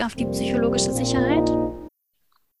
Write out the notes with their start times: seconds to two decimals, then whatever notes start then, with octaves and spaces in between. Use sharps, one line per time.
0.15 F2 C3 G3 A#3 C4
0.91 A#1 A#2 F3
1.28 D#4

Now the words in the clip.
auf die psychologische Sicherheit?